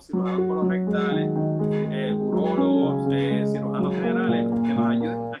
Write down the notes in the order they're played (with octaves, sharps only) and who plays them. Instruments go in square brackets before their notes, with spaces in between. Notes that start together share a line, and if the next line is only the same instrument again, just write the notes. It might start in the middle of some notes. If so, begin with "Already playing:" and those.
[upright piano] F#3
F#4
F#3
G#3
D#3
D#3
G#3
G#3
G#3
F#3
C#4
C#3
C#3
G#3
G#3
F#3
A#3
A#2
A#3
A#2
A#3